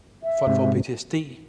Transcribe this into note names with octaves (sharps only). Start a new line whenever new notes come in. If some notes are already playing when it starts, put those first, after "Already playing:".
E5
G#2 C3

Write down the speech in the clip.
Folk får PTSD.